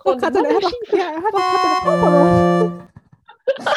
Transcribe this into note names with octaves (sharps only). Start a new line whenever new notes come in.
F#4 C6
F3 D5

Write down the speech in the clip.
trauen Katze, er, hat doch, ja, er hat doch gerade seine Frau verloren.